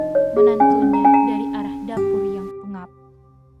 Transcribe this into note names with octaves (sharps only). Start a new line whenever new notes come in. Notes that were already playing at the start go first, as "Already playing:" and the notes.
Already playing: D#4 D#5
C#5
G#4
C#4 G#5
C#4
A#5
C#4 G#5
A#5